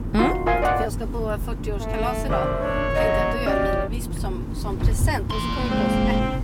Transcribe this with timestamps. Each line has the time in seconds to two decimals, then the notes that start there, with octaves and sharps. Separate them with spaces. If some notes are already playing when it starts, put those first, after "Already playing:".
0.19 D#4 F4 F#4 C6
0.46 F4 A#4 E5 F5 G#5 C6
0.62 D5 D#5 F#5
1.80 A3
2.29 F#1 C5 D5 E5
2.62 D4 C#5
2.95 F#3 D#5
3.46 C#4 G4 D5 D#5 F6
5.31 A#3 C6
5.69 G#3 C4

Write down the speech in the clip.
Mm. För jag ska på 40-årskalas idag. Så tänkte jag att då gör jag en minivisp som, som present. Och så kom vi på så äh,